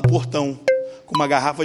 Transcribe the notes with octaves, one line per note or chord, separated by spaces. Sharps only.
B2
C5
B5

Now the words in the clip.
do portão, com uma garrafa